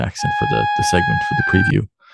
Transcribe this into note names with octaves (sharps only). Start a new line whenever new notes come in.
G#5
G5